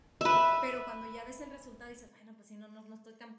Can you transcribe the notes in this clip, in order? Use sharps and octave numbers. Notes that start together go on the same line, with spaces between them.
B4 E5